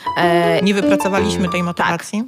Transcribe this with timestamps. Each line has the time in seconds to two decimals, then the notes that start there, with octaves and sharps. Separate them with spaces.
0.06 B5
0.22 F4
0.43 G#4
0.82 D4
1.00 A5
1.17 F2
1.47 D6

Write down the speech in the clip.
E, nie wypracowaliśmy tej motywacji?